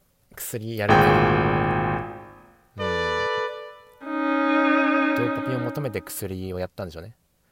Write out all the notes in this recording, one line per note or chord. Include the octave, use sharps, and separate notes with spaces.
G#1 D2 A#2 G#4 G5 G6
A4 B4 D5
C#4 D#4